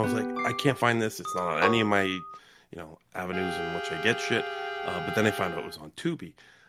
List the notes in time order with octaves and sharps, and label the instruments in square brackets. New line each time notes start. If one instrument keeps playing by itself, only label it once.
[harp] B3 G4
D6 C7
[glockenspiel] D#6
[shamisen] F#4 A#4 C#5
[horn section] G4 G#4 F5 G5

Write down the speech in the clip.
was like, I can't find this. It's not on any of my, you know, avenues in which I get shit. Uh, but then I found out it was on Tubi.